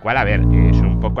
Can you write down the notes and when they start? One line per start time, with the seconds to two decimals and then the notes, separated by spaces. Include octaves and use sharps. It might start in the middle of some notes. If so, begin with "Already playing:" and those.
0.17 A#1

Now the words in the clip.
cual, a ver, es un poco